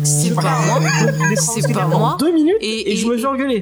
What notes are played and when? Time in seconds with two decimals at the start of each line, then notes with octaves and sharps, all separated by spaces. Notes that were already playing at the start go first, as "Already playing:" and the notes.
Already playing: D3
0.23 F3
0.32 D#3
1.56 D3
1.79 D3
1.84 D#3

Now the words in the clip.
C'est Je pas moi. C'est pas moi. deux minutes Et- et, je me fais engueuler.